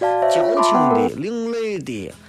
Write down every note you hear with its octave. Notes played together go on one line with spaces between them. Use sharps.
F#4 D5 F5 A5
C5 C#5 E5
F4
E5 A5 B5 C6 D6
B3 B4 F#5 G5
A4 A#4